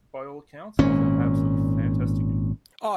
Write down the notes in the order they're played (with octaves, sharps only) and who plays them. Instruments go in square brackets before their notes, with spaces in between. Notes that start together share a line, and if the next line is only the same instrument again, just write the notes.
[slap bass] G#1 A#2 C#4